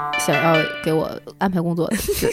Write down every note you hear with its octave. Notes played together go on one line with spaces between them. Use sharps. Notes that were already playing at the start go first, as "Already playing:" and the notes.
Already playing: D3
D5
D4 E5
D5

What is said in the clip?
想要给我安排工作的？